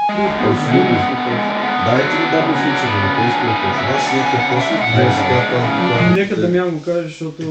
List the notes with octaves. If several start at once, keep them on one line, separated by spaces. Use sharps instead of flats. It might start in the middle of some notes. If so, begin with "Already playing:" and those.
Already playing: G#5
G#3
D3
B3
D3
G#3 F#5
D3
B3
D3
G#3
D3
B3
D3
F#3
D4
B3
C#3
F#3
D4
B3
C#3
F#3 G#5
D4
B3 G#5
C#3
F#3 E5
D4 G#5
B3 F#5
C#3 G#5
C#3 F#5
F#5
D4 E5
G#3
F#5
E2
C#3
D4
G#3
E2
C#3
D4
G#3